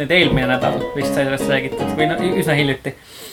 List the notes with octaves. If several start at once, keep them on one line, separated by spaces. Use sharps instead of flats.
C#3 F3 B3 A#4
C#5
C#5
C#3 F3 B3 D#5
B4
C#3 G#3 C#4 C#5
C#3 G#3 C#4 A#4
A#4
F#2 C#3 G#3 D#4 G#4
F4
F#2 C#3 G#3 D#4 F#4
A#4
A#4
C#3 G#4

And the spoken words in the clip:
nüüd eelmine nädal, vist sai sellest räägitud või no üsna hiljuti.